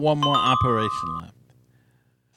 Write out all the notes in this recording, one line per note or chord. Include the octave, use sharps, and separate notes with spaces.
C6
D#6
D6